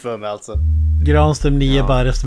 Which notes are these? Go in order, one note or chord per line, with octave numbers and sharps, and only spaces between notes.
D#2
D1